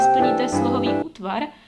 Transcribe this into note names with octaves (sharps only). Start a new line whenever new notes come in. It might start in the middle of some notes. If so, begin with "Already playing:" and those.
Already playing: C3 A#3 C4 G4
E3 A3 D4 A4
G2 E3 A#3
E3 A3 D4